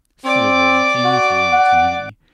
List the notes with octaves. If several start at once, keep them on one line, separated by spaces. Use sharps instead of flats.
C4 D5 D6
F#4
F#5